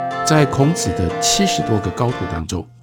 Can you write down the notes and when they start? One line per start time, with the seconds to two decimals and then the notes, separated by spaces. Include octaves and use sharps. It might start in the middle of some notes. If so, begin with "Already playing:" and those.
Already playing: C3 F3 G4
0.11 C4 F4 A4
0.36 E3
0.60 A#3 F4
0.85 E3
1.09 G3 D4 F4
1.34 F3
1.59 A3 D4
1.83 A#2
2.08 F3 A3 D4 F4